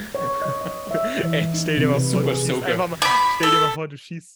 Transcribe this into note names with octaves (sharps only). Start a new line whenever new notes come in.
C#5
D#5
D#5
E5
E3
D#4
C3
B4
G#4
B5 D6
A4